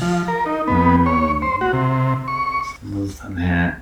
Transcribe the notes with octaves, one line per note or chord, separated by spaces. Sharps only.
F3
A#4
D#4
B3
C#5
C5
F#4
C3
C#6